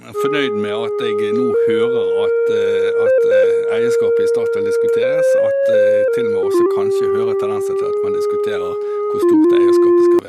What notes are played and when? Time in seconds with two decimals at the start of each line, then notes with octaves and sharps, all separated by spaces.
0.14 G#4
1.54 A#4
2.93 A#4
3.06 C5
3.18 A#4
3.31 C5
3.44 A#4
3.63 A#4
5.03 C5
5.38 C#5
5.73 C5
6.08 A#4
6.43 G4
6.54 F4
6.66 G4
7.83 G#4
9.22 F4
9.34 D#4
9.44 F4